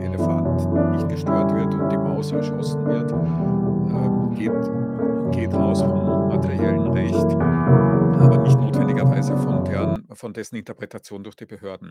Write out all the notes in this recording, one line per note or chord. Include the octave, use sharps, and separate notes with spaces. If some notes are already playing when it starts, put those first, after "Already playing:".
Already playing: F#2
E3 B3 D4
F#2
E3 B3 D4
D3
G3 C#4 E4
D3
G3 C#4 E4
D3
A#3 D4
D3
A#3 D4
E2
B2 G3
E2
B2 G3
A#2
A#3 C#4
A#2
A#3 C#4
F#2
D3 G3 C#4 E4
F#2
D3 G3 C#4 E4
F#2
E3 A#3
F#2
E3 A#3
E2
C#3 F#3 A#3 E4
E2
C#3 F#3 A#3 E4
C#3
F#3 B3 D4
C#3
F#3 B3 D4
F#2
E3